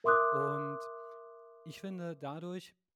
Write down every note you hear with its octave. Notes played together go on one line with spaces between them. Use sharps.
A#4 E5 C6 D6 D#6 F#6